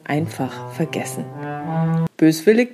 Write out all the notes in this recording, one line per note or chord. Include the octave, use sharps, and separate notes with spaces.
A2
B2
C3
D3
E3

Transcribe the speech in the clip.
einfach vergessen. Böswillig